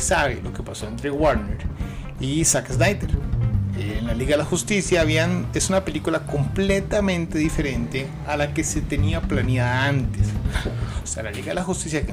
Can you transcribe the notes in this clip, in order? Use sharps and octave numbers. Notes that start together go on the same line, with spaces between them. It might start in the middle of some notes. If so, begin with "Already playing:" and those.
C#3
C3
C3
C#3
C3
C#3
C#3
C#3
C#3
C#3
C3
A#2
C3
D#3
C#3
C3
A#2
G#2
G2
C3
C#3
C#3
C3
A#2
G#2
C#3
D#3
C3
C#3
C3
D#3
D#3
C#3
C3
G2
G2
G2
G#2
A#2
G2
G#2
C3
C#3
C3
A#2
G#2
C3
C#3